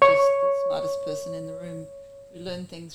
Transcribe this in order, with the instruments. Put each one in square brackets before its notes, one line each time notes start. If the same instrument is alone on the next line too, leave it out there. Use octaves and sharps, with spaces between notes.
[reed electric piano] C#5 C#6